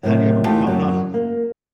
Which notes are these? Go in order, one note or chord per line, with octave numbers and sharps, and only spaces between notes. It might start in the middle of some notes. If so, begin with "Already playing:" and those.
A2 C3 D#3 F#3
E2 A3 D#4 F4 G4 A5
F#2 C#3 F#3
A#3